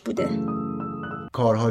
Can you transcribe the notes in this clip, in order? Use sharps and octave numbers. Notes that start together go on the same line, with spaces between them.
F#2 C#3 E3 A3 E6
D#6
E6
F#6
E6